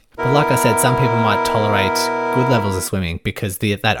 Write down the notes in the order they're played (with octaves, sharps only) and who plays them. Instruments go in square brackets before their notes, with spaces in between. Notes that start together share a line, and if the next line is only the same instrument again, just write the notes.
[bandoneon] B2 E4 A#4